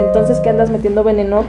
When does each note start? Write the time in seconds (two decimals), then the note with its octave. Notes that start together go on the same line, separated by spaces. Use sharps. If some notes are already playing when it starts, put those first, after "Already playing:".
Already playing: F#3 C5 D#5
0.19 D#3
0.47 D#3